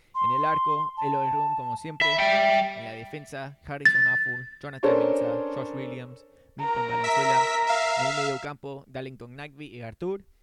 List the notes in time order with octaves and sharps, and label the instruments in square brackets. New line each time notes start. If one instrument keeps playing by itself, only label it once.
[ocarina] C6
A5
[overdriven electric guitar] E5 [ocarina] B5
[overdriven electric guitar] G3 G5 [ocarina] E5
[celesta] A6
[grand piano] C#4 D4 A4 A#4 C5 C#5
[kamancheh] A#4 A#5
[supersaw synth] E5 B6
E5 F5